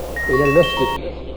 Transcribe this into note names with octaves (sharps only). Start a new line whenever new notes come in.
A#6
C#6
E7
G7
A#5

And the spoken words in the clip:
إلى المسجد